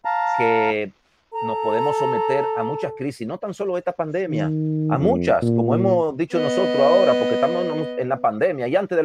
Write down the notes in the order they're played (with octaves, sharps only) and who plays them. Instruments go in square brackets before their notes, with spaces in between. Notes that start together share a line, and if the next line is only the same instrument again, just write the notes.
[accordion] F5 A5 A#5
[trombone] A4 [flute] A#5
[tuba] D#3
F2
A#2
[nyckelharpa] B3 D#5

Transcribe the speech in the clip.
que nos podemos someter a muchas crisis, no tan solo esta pandemia, a muchas, como hemos dicho nosotros ahora, porque estamos en la pandemia y antes de